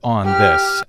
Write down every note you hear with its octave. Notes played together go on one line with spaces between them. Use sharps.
G4 F6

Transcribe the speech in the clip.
on this.